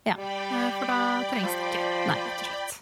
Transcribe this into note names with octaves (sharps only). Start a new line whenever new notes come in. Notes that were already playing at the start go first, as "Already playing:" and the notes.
G3 D5 G5 B5
F3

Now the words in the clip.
Ja. Eh, for da trengs det ikke, Nei. rett og slett.